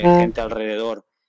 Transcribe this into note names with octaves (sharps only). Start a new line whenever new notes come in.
F3